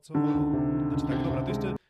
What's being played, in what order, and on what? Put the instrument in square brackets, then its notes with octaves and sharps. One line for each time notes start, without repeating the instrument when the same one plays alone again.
[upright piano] D3 [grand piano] D#3
[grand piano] C#2
C3
D#3
C#2
C3
C3
G#3